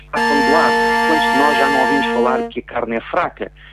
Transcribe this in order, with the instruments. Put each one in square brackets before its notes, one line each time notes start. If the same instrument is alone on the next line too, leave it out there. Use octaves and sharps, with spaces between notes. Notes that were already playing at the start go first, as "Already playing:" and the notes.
[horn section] A#3 [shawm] A5